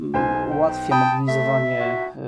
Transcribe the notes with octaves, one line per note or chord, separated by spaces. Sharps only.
B1 C5 G#5
G5
G5 A5 B5 D#6
A3 E5
F#4